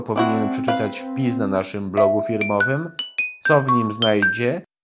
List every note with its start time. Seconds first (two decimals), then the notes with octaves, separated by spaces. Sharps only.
0.16 C4 D4 E4 F#4
0.68 B4 F5
1.97 E5
2.41 D7
2.60 F#6
2.99 F#7
3.18 D#7
3.45 G6
3.69 C#6
4.02 G7
4.22 G6